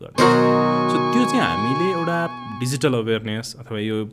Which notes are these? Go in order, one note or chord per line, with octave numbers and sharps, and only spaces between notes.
B2 D#3 F#3 F#4 A#4 C5 G#5 C#6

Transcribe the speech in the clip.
गरिदिन्छौँ। सो त्यो चाहिँ हामीले एउटा डिजिटल अवेरनेस अथवा यो